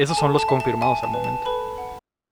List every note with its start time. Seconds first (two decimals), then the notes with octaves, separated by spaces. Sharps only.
0.09 G#5
0.17 A4 A5
0.39 A5
0.49 E5
0.60 A5
0.81 E5 G#5
1.03 A5
1.14 B4
1.24 A5
1.45 A4 B4 B5
1.78 F#5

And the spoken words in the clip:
Esos son los confirmados al momento.